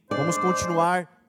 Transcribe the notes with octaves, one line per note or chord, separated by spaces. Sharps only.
G#3 D4 C5 D5